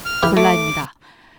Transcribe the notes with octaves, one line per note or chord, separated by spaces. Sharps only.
F6
E4 G4 B4
A3 D6